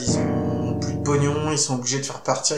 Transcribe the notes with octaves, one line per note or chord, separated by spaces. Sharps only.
F#2 A#2 D3 D#3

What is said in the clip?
Ils ont plus de pognon, ils sont obligés de faire partir.